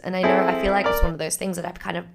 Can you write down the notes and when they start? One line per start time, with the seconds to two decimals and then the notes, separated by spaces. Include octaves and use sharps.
0.23 C4 E4 G#4 A4
0.84 A#4 D5